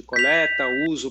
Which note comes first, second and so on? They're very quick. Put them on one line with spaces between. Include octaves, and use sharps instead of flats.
G6 B6 F7